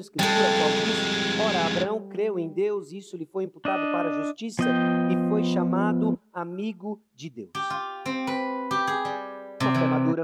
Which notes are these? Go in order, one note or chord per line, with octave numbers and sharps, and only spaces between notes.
F2 G3 G#3 A4
D4 D#5
F3 B3 D#5 G5
G4
F4
C4
B4
G4
G#4
G3
C3
E3